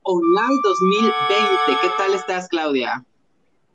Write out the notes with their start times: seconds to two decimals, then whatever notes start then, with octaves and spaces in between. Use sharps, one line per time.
0.23 D6
0.98 A4 F#5 G#6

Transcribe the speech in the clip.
Online 2020. ¿Qué tal estás, Claudia?